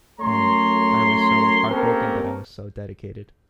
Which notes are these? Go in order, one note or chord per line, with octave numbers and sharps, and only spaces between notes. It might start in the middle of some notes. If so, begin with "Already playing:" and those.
F#2 A3 C#5 A#5 C6
A#3 C4 C#4 G4 A4 A#4